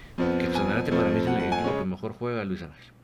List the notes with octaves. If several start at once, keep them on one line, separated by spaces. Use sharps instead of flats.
F2 F3 B3
G#5
F2 F3 A3
F#5
F#5
G#5
C#3 G#3 C#4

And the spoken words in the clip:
Que Sanarate para mí es el equipo que mejor juega Luis Ángel.